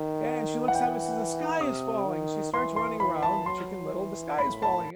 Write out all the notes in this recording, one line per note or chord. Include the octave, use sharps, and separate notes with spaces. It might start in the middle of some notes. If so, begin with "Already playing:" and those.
Already playing: D#3
E3 F#5
G5
F#5
C3 D#6
D#3
E3 C6
C6
E3 B5
A5
F#3 C6
E3
A2 B5
A5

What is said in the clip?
And she looks up and says, The sky is falling. She starts running around, Chicken Little, the sky is falling.